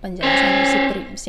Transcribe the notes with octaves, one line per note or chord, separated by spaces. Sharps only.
C#4 C5